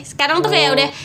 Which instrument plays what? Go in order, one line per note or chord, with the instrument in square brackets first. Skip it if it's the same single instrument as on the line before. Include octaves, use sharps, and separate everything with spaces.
[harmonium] D3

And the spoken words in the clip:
Sekarang tuh kayak udah